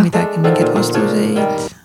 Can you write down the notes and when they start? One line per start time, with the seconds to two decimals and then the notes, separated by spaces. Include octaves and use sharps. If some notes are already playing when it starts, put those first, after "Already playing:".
0.13 G#3 A3 D4
0.44 D3 D#3 F3 A4
0.61 A#2
0.76 A#2
0.94 C#3 F3 D4 C#5
1.36 D#3 G3 G5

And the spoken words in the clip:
midagi, mingeid vastuseid.